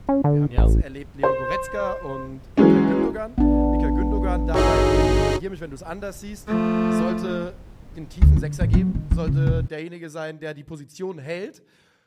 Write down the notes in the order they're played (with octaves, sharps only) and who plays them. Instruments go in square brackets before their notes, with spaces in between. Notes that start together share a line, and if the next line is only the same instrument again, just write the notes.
[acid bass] C#4
D3
A1
[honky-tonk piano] C5
E3 F#3 G#3 C#4
[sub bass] A1 [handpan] B3 D4
[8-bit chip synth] G1 D#4 G#4 [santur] F#3 E4 [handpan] A4
[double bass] F3 A3
[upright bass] D2
D3
A1
F#3
D#3
E3
C#3
E1